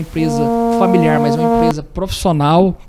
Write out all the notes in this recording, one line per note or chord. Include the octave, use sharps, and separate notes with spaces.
A#3
A#3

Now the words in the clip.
empresa familiar, mas é uma empresa profissional.